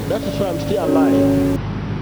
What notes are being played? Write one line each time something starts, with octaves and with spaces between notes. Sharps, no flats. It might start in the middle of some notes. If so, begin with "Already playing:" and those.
Already playing: C#4 E4 G#4
D5
D5
C#4 F#4 A4 C#5
C#5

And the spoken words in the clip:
That is why I'm still alive.